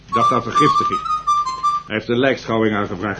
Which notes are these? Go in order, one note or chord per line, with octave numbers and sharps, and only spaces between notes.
C#6
D6
D6
C#6
D6
D#6
E6
D#6
D6
C6
D6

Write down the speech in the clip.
Dacht aan vergiftiging. Hij heeft een lijkschouwing aangevraagd.